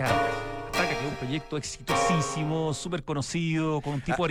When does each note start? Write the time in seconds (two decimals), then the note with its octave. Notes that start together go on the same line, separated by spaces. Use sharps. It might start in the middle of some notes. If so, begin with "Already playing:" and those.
0.06 A2 C#3 D4 A#4
0.73 G4 A#4 E5 F5 G#5
1.89 C#3 C4 C#4 G4 A#4